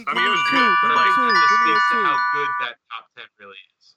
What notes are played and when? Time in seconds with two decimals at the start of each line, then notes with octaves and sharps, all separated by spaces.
0.16 B5 D6 F#6 F#7
0.27 F7
0.36 D7
0.46 G#6
0.56 B5 D6 F#6 A6
0.96 B5 D6 F#6
1.30 A6
1.35 B5 D6 F#6 B6
1.49 C#7
1.62 B6
1.75 B5 F#6 A6
2.14 B5 F#6